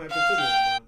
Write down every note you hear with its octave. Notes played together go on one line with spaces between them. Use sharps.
F5
G5